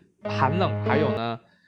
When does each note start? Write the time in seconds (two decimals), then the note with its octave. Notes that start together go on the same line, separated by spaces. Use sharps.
0.25 G#2 G#3
0.86 A3
0.93 G#3